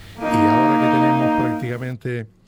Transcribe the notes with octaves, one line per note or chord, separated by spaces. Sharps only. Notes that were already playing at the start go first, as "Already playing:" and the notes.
A#3 D#4